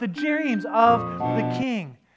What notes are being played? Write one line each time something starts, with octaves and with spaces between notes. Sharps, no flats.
D4 G6
F2 A#2 C#6 D#6
B2 F3 D4 D#5 F#5 A5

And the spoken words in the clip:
the dreams of the king.